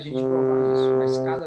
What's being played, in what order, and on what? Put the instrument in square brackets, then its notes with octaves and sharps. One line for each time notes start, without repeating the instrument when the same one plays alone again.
[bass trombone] C3